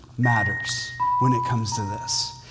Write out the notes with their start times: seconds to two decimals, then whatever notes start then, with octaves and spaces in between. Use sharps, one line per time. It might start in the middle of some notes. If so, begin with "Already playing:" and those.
0.23 A#6
1.00 B5
1.72 A#5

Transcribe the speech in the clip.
matters when it comes to this.